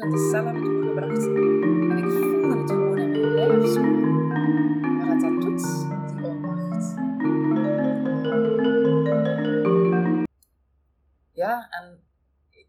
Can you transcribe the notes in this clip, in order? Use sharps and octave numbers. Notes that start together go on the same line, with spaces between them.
D#3 D#4
G4
F4
A#3
D4 F4
G4
D3 A4
A#4
A3
G4
D4 G4
F4
F3 D#4
F4
A#3
G4
D4
G4
D3 F4
G3 G4
D4
A4
D3 A#4
A#4
A4
A3
F4
C4
D#4
D#3
A#3 D4
D#4
D4
C4 F4
D#4
C4
F4
F3
D3
G3
D4
F3
A3
C4
D#4
D3 F4
D#4
A3
C5
D5
C4
C5
D#3 C5
A#4
A3
A4
C4
A#4
D#3 C5
D5
A3
C5
D4
A#4
F3 G4
F4
A#3
D#4